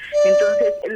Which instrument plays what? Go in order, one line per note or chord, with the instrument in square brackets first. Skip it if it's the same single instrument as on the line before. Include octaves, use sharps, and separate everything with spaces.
[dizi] D5